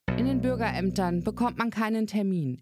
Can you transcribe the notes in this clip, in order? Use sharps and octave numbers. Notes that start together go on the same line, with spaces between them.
B1 B2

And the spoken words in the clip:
In den Bürgerämtern bekommt man keinen Termin.